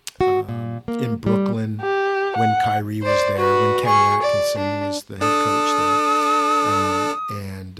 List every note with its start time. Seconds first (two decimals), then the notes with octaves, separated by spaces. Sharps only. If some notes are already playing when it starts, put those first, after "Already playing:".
0.21 F#4
0.49 A#2
0.88 A#3
1.26 G3
1.81 G4
2.37 F#5
3.03 C5 D5
3.38 F#4 B4
3.85 G#4 C#6
4.22 D5
4.58 D4
5.21 D4 A4 D#6